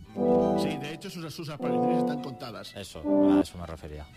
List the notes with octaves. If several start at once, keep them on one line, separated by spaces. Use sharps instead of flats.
A2 E3 G3 B3 E4
D3 F3 B3
C3 G3 D4